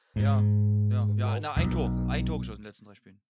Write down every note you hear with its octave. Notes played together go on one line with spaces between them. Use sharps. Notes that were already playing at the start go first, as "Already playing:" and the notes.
G#2
B1